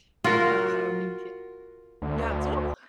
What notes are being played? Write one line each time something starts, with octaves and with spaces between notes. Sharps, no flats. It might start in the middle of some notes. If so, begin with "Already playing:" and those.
F4 F#4 A#4
D2